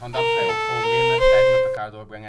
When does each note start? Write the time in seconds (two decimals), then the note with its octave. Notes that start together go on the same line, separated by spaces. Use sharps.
0.14 A#4
0.49 A4
0.84 A#4
1.19 C5